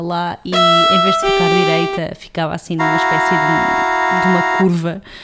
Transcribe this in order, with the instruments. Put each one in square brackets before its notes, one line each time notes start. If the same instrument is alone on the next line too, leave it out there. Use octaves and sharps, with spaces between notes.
[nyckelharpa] E5
G4
[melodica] E4 F#4 F5 A#5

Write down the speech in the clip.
lá e em vez de ficar direita, ficava assim numa espécie de um de uma curva,